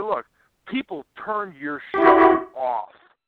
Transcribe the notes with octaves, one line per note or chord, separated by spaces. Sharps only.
E4 F#4 G4